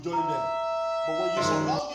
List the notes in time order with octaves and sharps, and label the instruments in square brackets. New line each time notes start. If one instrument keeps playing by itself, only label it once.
[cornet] E5 [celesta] A#5
[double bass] F#2 D#3 [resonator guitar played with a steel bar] F3 G#3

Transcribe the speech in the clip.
join them. But when you surround